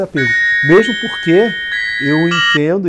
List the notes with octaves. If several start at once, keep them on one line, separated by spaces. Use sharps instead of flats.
F#6 G#6 A#6 C#7
G7
G#6 B6
D6 F6 A#6 E7 F#7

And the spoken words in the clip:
apego. Mesmo porque eu entendo,